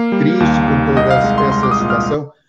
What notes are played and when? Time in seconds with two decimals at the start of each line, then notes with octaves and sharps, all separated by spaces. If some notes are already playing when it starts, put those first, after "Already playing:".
Already playing: A#3 F5
0.12 G3
0.40 D#2
0.68 D#2
0.97 C2 D#5
1.10 F5
1.24 G#3
1.38 C6
1.52 G#3 C6
1.63 D6
1.71 D#6
1.80 A#2
1.90 F6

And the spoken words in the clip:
triste com toda essa situação,